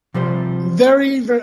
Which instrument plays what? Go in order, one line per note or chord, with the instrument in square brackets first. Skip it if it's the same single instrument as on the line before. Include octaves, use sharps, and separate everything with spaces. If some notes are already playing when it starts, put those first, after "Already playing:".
[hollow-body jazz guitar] C3 F3 G3 C5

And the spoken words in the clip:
very, very.